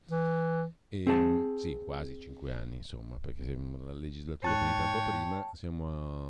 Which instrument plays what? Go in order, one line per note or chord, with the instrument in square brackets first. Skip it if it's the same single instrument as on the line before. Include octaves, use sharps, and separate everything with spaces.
[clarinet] E3
[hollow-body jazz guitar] C4 G#4 A5
[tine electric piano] G#2 F#6 A6 [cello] C#5 [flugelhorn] G5 [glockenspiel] A5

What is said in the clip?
E, sì, quasi cinque anni, insomma, perché la legislatura è finita un po' prima, siamo